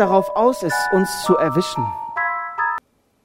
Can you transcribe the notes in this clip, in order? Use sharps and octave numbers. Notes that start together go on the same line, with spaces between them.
D5 D#5 B5
F#5 G#5 B5 F#6 A6
D#5 A#5 D6 E6
A5 A#5
F5 B5 C6 E6 G#6 B6
A#5 B5 D#6 E6 G#6 A6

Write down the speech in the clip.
darauf aus ist, uns zu erwischen.